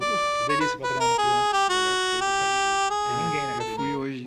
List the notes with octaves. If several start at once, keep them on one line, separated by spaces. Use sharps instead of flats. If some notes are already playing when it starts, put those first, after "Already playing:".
Already playing: D5
C#5
B4
B4
A#4
G#4
G4
F#4
G4
G#4
A4
A#4